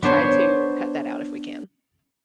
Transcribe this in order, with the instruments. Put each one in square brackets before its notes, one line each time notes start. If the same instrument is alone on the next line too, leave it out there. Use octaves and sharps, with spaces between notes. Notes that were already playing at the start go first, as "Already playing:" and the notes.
[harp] B3 D4 C5 C#5